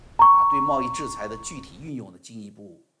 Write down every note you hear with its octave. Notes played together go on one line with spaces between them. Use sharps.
A#5 C#6